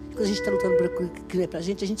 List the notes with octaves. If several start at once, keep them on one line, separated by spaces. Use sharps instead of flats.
B4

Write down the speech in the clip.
E quando a gente está lutando por coisa que não é pra gente, a gente